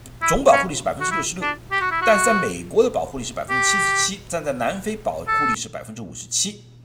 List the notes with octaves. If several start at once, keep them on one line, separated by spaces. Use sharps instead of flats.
E4
C#4
F#4
E4
D4
G4
F#4
E4
F#4
G4
A4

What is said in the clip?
总保护率是百分之六十六，但在美国的保护率是百分之七十七，站在南非保护率是百分之五十七，